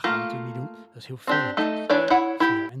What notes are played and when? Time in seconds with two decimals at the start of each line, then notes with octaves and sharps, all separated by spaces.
0.04 A3 A#3 F4
1.27 C4 D4 G4
1.57 A3 D#4 A4
1.90 E3 D4 C#5 D5
2.10 E4 C#5 F#5
2.40 E4 G4